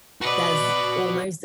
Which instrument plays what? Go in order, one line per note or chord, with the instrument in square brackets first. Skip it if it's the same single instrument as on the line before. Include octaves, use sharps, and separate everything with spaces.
[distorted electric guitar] F#4 D#5 [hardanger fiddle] B4 D5